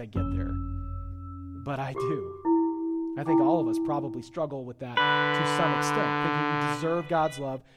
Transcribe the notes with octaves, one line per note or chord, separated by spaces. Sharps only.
F#1 F2 C#4 E6
F#4 G4 D6
E4
E4 G5 G#5 D6
D3 B4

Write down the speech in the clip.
I get there, but I do. I think all of us probably struggle with that to some extent, thinking we deserve God's love,